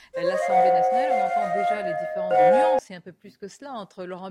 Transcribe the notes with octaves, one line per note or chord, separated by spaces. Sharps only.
C5
C#5
D#5
F5
C5 F#5
F#5
C#5 F5
F5
D#5
F5
D#5
C5 F#5
G#5